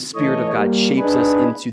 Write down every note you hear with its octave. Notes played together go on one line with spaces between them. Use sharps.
E3 A3 C#5 D#5
G3 A#3
D4 D#4 G#4 B4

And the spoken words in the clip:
Spirit of God shapes us into